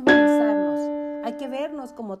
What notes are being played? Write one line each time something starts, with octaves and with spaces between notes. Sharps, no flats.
D4 G#6